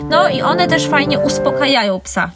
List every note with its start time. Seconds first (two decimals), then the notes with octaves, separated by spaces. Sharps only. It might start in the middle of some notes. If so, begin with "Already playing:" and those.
Already playing: D3
0.11 F3 A3 D5
0.31 D3 C5
0.50 F3 A3
0.68 D3
0.87 G3 D4
1.07 D3 C5
1.17 D5
1.25 G3 D4 C5
1.44 C3